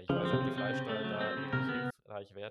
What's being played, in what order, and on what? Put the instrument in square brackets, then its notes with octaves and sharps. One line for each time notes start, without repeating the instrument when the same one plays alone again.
[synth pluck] C#3 [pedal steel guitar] F3
[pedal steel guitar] C4
[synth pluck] C3
[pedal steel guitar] C#3
C4
C#3
A3
F#3
C4
C#3
[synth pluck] C3 [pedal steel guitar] A#4
[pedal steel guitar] B3